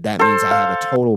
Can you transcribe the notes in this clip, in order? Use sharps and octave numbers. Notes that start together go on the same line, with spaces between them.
A4 C5
F5